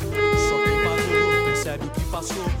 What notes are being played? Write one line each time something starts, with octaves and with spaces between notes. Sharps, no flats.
G#4
G#4